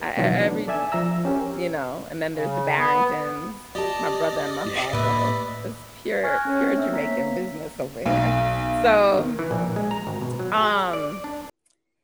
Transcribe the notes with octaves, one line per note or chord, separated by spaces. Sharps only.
B2 D3 E3 F#3 D#4
B3 D4
A4 D5 E5 G#5 E6
F3 E5 A#5 E6
C#4 G4 A#4
C#3
B3
G4 D5 D#5 A5
A2 A#3 B4 E5
G#5 C#6 F6 F#6 G#6 A#6
C#4 A4 C#5
C4 D4 C#5
E5 E6
A#3 A#5 B6
B3
B1
D#3
E3
A#1
G#3
A#5
G#1
B2
F#3
G#4
D5
D4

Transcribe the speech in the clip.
I, every, you know, and then there's the Barringtons, my brother and my father. It's, it's, pure, pure Jamaican business over here. So, yeah. um,